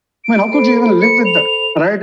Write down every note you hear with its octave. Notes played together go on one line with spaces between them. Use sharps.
D7
A4 C5 B5
C#7
F7